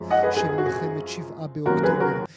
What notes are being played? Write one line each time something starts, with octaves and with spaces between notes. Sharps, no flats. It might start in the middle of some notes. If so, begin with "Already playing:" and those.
Already playing: F#2 F3 G#3
D#5 F#5
G#4 B4
G#4
G#4
F#4
G#4
D#2 C#3 F#3 A#3 F#4 A#4
G#4 B4
F#4 A#4